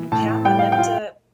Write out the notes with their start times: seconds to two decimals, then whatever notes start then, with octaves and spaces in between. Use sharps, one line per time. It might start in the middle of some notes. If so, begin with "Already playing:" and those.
Already playing: E3
0.12 A2 A5
0.45 G3 G5
0.59 F5
0.72 G5
0.79 F4